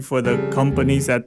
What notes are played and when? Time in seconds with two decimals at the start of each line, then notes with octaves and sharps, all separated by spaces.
0.25 C#3 F3 G3 C4 A4
0.73 E2 G#3 B3 G#4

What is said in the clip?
for the companies that